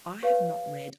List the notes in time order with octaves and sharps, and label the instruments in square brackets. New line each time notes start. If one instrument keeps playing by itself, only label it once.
[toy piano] G4 B4 C#5 F5